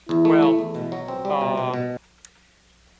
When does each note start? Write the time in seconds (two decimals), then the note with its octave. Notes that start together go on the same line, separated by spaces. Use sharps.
0.09 E2 E4
0.25 A3
0.43 A3
0.59 E2
0.75 B2
0.92 F#3
1.08 C4
1.25 G3
1.41 B2
1.58 B2
1.74 B2